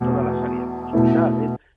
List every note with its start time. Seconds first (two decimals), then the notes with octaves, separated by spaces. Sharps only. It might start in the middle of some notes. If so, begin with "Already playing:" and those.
Already playing: E2 B2 A3
0.93 B2 A3 E4